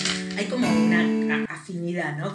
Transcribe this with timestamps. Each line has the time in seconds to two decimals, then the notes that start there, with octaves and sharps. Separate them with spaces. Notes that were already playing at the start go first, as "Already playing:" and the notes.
Already playing: D3 F#3
0.62 D3 A3 E4